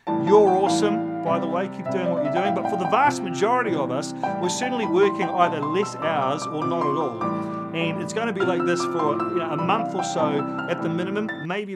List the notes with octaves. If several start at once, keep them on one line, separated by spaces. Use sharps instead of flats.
A2 E3 G3 A5
A5
G5
A2 E3 G3 F5
C3 G3
C3 G3 E5
D5
D5
E5
G5
A2 G3 F5
G5
G5
C3 F3
C3 E3 G3
A2 E3 G3 G5
A5
G5
A2 E3 G3 B5
C6
G5
B2 G3 A5
C6
E6
B2 G3 D6
D6
D6
C3 F3 D6
C6
D6
A2 E3 G3 D6
A2 E3 G3
C3 F3 F6
E6
D6
A2 F3 C6
E6
C3 E3 G3 B5
F5
G5
C3 E3 G3 A5
E6
F6
A2 E3 G3
A6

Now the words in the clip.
You're awesome, by the way. Keep doing what you're doing. But for the vast majority of us, we're certainly working either less hours or not at all and it's going to be like this for you know a month or so at the minimum, maybe